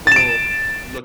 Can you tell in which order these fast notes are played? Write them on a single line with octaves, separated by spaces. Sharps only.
A6 E7 D7